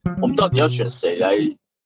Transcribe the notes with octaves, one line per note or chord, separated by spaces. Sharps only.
F3
F#3
C#4
F3
B2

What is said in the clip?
我们到底要选谁来？